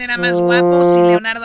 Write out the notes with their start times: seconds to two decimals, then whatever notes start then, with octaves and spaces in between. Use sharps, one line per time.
0.17 F3